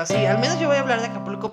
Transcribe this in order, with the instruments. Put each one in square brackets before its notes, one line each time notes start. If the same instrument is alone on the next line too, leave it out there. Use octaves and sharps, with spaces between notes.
[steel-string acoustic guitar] C3 G3